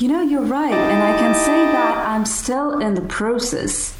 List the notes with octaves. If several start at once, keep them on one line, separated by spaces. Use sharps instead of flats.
D#4 E4 G4 D#5 A5 D6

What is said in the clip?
You know, you're right. And I can say that I'm still in the process.